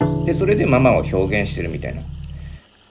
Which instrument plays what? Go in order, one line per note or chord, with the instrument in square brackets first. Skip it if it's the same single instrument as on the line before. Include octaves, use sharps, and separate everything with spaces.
[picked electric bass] D1 C#3 E3 D4